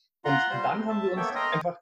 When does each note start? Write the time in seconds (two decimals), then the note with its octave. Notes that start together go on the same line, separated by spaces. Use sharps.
0.25 F4 F#5 A#5 C6
0.50 G3 C5 C6
0.73 C4
0.89 E5 A5
1.17 A#3 B3 A4 C#5 E5 G5
1.35 D#5 G5 A#5 C6 D#6 F6